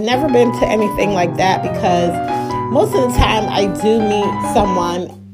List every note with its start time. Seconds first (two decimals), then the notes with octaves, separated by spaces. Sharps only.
0.14 B2 G#5
0.29 G#5
0.36 B2
0.42 B5
0.57 B3 B5
0.79 D4 B5
1.00 D#3 G#5
1.21 C3
1.42 C3 G5
1.54 F5
1.64 F2 D#5
1.76 D5
1.86 B2 D#5
2.00 F5
2.08 D4
2.14 F5
2.28 B2 G#5
2.50 B2 B5
2.71 C3
2.93 B3 B5
3.15 C3 G#5
3.37 B3 G5
3.57 D4
3.79 D4 G#5
4.00 G3 G5
4.11 G#5
4.22 G#2 B5
4.33 B5
4.44 D4 G#5
4.64 B3 B5